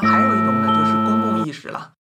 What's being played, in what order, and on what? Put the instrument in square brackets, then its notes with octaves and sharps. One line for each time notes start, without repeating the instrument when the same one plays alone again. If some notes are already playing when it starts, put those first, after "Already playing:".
[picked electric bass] G#2 A3 [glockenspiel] E6 A#6 D7
[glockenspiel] A5 E6 G7